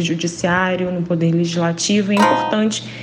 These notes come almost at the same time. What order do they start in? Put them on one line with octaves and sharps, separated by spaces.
B3 D#4 F3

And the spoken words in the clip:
judiciário, no poder legislativo. É importante